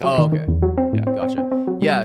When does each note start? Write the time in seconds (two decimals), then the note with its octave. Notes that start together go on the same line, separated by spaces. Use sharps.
0.04 F#3
0.18 D#3
0.32 D#3
0.48 E2
0.62 F#3
0.77 C4
0.93 A2
1.07 C4
1.22 C4
1.38 C4
1.51 C4
1.67 F#3
1.82 G3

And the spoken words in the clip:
oh, okay. Yeah. Gotcha. Yeah.